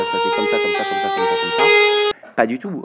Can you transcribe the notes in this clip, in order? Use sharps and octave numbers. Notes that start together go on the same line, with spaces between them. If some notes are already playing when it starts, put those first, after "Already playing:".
Already playing: A#4
G#4
G4
A#4
G#4